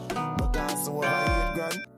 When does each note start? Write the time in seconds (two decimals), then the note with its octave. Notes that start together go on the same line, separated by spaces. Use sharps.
0.16 D#3 B3 A#4
0.54 D3 F#3 B4 G#5
1.02 F4 C#5 D5 G5 G6 D7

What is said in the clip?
Because over eight grand.